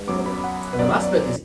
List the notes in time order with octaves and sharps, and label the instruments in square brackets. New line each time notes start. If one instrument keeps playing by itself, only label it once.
[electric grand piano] F#2 F#3 B3 D6
B5
F#5
B4
F#2 F#3 B3 D5
D5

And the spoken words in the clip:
your whatever." And the last bit is